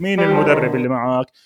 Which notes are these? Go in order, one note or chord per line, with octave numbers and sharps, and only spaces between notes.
G3
F3
D#3
D3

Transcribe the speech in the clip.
مين المدرب اللي معك